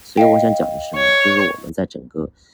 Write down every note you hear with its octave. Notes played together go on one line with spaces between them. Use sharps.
D#5 F5 G5
C#5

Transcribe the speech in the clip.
所以我想讲的是什么呢？就是我们在整个